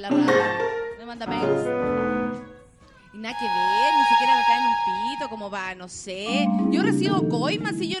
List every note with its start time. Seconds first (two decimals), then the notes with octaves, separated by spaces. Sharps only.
0.10 C3 D4
0.27 G#2 C5 C#6 A6 A#6
0.40 A5
0.60 A#4
1.26 A1 B2 D3 F3 F#3
1.41 C#3 G#3 F4
1.65 B3
1.80 F1 D2 A3 D4
1.97 G#2
3.34 G#5 A#5
6.26 G3 A3 C#4 D4 F5 D6
6.46 A#3 C6
6.59 G3 C4 C#4 D#4 E4 G#4
6.78 C#3 A#3 D4 F#4 G4
7.05 A#2 D#3 F3 A#3 D#4 A4
7.61 G#3 E4